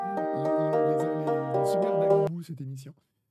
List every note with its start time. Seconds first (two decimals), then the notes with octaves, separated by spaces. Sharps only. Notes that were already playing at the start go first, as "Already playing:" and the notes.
Already playing: A#3 G4
0.17 D#4
0.45 D#4
0.73 A#3
1.00 D#4
1.27 A#3
1.54 G3
1.82 G3
2.10 G3